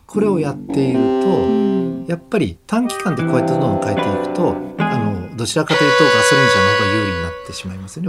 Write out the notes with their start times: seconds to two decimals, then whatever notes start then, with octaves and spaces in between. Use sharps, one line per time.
0.15 G1
0.68 F#1
0.94 C3
2.84 G4 D#5
3.19 G2 C3 E3
3.97 F#3 D4 B4
4.79 E2 G#3 G#4
5.70 B4 C#5